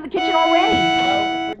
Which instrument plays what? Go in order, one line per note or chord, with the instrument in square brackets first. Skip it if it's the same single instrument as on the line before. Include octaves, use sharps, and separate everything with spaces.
[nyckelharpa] E4 F#5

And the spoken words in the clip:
the kitchen already. Well, when